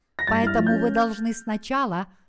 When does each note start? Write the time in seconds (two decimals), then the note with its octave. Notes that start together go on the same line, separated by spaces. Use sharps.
0.19 A#6
0.27 G2 A6
0.43 E4 F6
0.56 F3
0.67 C#4 G6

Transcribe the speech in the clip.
Поэтому вы должны сначала